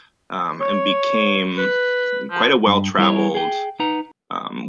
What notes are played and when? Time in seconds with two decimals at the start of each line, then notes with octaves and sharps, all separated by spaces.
0.61 C#5
1.58 B4
2.31 F3
2.67 G2
2.98 G3 E4 A#4 C#5
3.35 G#4 G5
3.80 D#4 B4 F#5 A#5